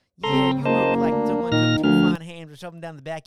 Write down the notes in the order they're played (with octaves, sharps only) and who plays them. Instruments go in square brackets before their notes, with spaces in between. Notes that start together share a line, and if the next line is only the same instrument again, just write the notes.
[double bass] C#3 C4 [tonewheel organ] A4 A#5 C6
[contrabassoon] F#1 [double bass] A#3 [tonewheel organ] C5 D#5 A5
[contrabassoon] D2 [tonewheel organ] D4
[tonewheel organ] A#2 F6 A#6 [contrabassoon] D#3
[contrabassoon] D2 [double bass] F3 [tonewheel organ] F6